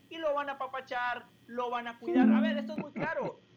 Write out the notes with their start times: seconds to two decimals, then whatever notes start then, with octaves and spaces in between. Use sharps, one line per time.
2.07 F4
2.15 C4
2.22 A3
2.30 D5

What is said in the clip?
y lo van a papachar, lo van a cuidar. A ver, esto es muy claro.